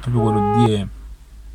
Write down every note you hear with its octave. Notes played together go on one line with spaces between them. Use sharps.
G#4